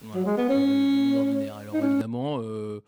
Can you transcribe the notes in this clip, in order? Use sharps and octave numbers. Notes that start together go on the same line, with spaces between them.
F#3
G#3
B3
C#4
D#4
C#4